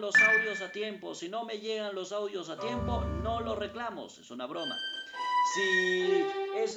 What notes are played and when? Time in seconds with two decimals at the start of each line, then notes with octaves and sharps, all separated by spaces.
0.15 A6 D7
2.58 C3 D5 F#5 B5 D#6
2.76 D2 G2 A#3
3.36 A#3
4.59 G6
5.16 B5
5.54 A#6
6.03 G4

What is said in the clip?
los audios a tiempo, si no me llegan los audios a tiempo, no los reclamos, es una broma. Si es